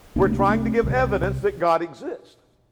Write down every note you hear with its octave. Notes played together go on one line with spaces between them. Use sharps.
C2 C3 A#3 D4
A3 C4
A#3 D4
A3 C4
C2 C3